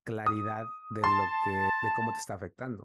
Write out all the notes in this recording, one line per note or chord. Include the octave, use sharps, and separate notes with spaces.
D#6
A5 C6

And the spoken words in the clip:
claridad de lo que, de cómo te está afectando.